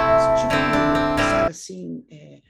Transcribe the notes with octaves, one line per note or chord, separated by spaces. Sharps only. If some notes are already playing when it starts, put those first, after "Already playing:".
Already playing: C3 A3 C4 E4
D3 C4 E4
D4
C4
A2 G3 C4 E4